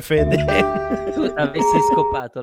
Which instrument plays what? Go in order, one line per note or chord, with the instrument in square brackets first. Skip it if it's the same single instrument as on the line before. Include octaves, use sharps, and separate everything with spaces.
[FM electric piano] D2 [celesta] E5
[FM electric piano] G4
[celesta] G#4 A#5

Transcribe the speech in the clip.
Fede. Tu avessi scopato